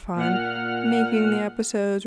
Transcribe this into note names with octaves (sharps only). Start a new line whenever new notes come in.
A#2 F#5 F6